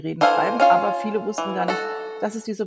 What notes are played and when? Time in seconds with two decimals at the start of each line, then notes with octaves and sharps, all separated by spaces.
0.21 E3 A4 C5 F5 G#5
0.60 C#4 F4 F5
1.38 E3
1.68 F#4 A4